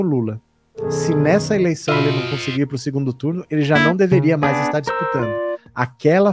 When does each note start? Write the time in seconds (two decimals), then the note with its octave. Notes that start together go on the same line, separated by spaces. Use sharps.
0.77 F#2 B2 D#3 G#4 A4
1.88 B2 F4 C5 D#5 E5 B5 F6
3.75 A#3 E4 E5
4.12 C#3
4.43 B3 D4 G#4
4.87 A#4 C5 E6
5.19 F4 D5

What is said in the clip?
o Lula. Se nessa eleição ele não conseguir para o segundo turno, ele já não deveria mais estar disputando. Aquela